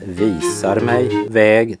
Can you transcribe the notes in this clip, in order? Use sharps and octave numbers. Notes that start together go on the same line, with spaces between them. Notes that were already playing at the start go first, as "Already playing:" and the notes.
F3 G#4
F4
G#2
F4
G#2
F4
D#4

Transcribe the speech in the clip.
visar mig väg